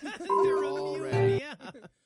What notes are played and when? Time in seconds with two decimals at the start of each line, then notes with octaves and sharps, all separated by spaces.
0.29 G4 B5 C6
1.12 A#2 D3 G4